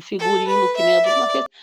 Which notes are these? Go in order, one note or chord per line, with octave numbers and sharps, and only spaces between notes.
A4
B4
E5
D5